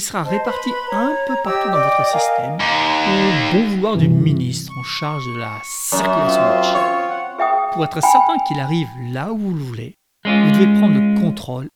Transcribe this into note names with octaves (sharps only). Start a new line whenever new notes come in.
C5 D#5 A5
B4 B5 C6
C#5 A#5
G4 D#5 G5 E6
D5 D#5 G5 D6
A#4 D#5 F5 G#5
D#2
G2 C3 E3
C#6
F#2
C4 F4
C#5
F#5
G#4 E5 G5 D#6
G5 G#5 B5
G#3 C#4 F4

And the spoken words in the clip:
sera réparti un peu partout dans votre système au bon vouloir du ministre en charge de la circulation du chi. Pour être certain qu'il arrive là où vous le voulez, vous devez prendre le contrôle